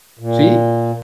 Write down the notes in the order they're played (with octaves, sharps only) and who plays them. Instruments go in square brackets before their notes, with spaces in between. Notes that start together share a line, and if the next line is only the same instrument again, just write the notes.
[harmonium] A#2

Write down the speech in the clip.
¿sí?